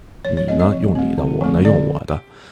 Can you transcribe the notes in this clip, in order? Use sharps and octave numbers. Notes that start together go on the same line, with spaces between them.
F3 C#5
C#5
A3 C4 D#5
D#5
F3
A3 C4
D3
F3 A3 C4
D3 D5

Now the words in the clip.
你呢用你的，我呢用我的。